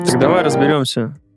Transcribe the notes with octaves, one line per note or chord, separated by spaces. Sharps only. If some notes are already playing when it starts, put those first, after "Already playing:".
Already playing: F3
A1
A2 D#5
A#3 F5
G3 G5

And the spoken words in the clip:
Так давай разберемся.